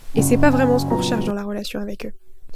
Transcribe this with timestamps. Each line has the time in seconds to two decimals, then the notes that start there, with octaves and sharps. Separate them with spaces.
0.14 F#1 F#2 C#3
0.53 G#5
0.90 A#1 A#2 F#3 B3 A#5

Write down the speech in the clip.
Et c'est pas vraiment ce qu'on recherche dans la relation avec eux.